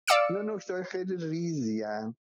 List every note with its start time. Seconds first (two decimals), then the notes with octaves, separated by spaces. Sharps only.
0.07 D5 F5 D6 E6 C#7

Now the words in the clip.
اینا نکته های خیلی ریزی هم